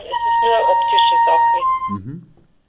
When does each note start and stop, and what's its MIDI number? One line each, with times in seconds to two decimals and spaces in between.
0.15 1.54 82
1.59 1.89 84